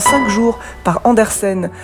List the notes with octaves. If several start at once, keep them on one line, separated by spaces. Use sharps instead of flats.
B5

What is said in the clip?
cinq jours par Andersen,